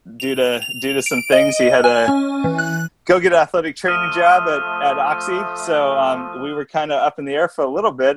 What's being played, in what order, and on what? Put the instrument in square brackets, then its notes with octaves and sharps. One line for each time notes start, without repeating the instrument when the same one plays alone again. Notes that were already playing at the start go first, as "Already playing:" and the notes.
[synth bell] F7
F7
D7
D#5
G#5
C#4
E3
F#6
[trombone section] F3 A3 [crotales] D#6 F6 D#7